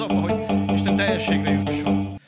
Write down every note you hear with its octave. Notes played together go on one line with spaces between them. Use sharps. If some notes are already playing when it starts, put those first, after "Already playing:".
Already playing: D3
G2
A3
G2
G2
G2
A3
G2
G2
D3
G2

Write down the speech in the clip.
abba, hogy Isten teljességre jusson.